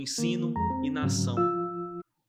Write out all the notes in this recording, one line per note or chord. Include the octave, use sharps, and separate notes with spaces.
D#3 A#3
F2 F3 G#3 A#5
C4
G#2 C#3 F#3
F3 F4 E6